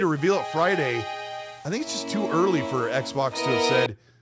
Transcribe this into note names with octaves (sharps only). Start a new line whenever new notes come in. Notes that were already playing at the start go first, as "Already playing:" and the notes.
G#4 D#5 G5
A#3 C#4 E4
B3 E4 A#4 D#5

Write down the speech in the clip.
to reveal it friday i think it's just too early for xbox to have said